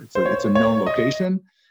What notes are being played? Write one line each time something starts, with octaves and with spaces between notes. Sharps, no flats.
C5
C#5
C#5
D#5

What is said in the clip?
It's a, it's a known location.